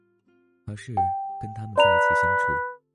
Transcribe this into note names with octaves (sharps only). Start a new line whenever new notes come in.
G5
B4 D5 A#5 F7